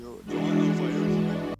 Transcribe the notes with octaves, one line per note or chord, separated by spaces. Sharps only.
E3 G#3 D4 F#4